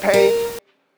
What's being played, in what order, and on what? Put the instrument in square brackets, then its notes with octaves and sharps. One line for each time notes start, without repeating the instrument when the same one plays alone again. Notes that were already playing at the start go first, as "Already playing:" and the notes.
[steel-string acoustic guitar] A#4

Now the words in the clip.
paint.